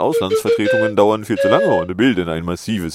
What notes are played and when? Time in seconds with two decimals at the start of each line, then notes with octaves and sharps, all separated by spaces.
0.12 A#4
0.30 A4
0.47 A#4
0.65 C5
1.37 C#5